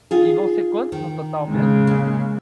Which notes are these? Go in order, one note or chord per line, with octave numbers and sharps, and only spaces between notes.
D#4 F4 G#4
D#3
C#3 G#3
A#3